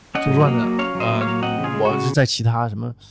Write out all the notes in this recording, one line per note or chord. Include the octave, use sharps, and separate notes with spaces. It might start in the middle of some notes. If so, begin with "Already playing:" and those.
C#4 D#5 F#5
F#3
A#3
F#3
C#4 C#5 F5
F#3
C5 D#5
A#3
C#5 F5
F#3
C4 D#5 F#5
C#3
F4 G#4
G#3
F#4
C#3